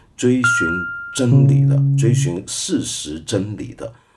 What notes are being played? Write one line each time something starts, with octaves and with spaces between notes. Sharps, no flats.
F6
C#3